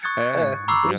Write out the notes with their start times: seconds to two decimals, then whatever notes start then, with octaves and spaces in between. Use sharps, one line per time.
0.03 C#6 D#6 F#6 G#6 A6 C#7
0.68 A#5 B5 C#6 D6 E6 C7